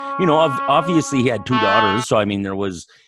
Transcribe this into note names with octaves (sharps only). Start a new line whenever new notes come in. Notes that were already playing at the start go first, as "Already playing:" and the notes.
Already playing: C#4
A3